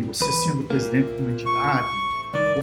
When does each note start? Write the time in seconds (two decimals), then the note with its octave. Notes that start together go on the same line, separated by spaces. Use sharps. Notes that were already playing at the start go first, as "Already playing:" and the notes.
0.21 E2 B4
0.70 A#2 A#3
1.46 C#6
2.34 C2 D#3 D5